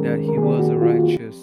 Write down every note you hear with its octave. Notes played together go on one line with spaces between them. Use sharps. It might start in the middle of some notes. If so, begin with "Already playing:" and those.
Already playing: D#3 G#3 C#4 G#4 A#4
A#4
D#3 A#3 G#4
F#4
F4